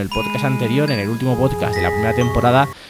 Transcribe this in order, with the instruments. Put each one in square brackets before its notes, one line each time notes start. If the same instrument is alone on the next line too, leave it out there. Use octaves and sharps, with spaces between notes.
[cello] G#3 [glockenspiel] B5 D#7
[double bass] F3
[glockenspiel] G#6
[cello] F2 [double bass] F3 [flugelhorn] G#4
[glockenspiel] A#6 B6
[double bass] G2 C3 [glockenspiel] C#6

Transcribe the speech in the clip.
el podcast anterior, en el último podcast de la primera temporada,